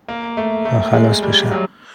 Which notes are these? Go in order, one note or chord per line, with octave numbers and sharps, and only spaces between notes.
A#3
A3
A3
G#3
G3
F#3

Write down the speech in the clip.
خلاص بشم.